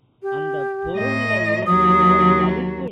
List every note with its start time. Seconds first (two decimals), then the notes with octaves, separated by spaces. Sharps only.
0.22 G4
0.97 A2 D#5
1.66 D#2 F#3 D#6